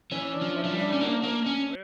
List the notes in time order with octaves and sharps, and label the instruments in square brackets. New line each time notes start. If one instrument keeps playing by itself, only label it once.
[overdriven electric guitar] E3 [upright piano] C#4
[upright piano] D4
[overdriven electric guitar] F3
[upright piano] E4
[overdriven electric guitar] F3
G3
[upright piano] D4
[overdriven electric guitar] C#4
[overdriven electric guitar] A#3 [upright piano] D4
[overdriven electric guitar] A#3
C#4